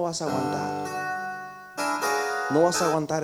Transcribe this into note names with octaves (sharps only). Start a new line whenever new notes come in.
G2 D3
F#4
D4 E4 A#4 G#5
F#4 G#4 A#4 B4 C#5 F5
D#4 A4 G5 G#5